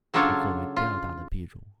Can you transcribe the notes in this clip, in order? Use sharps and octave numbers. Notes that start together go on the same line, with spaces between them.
C#3 F#3 D4 F4 A4 C#5
F4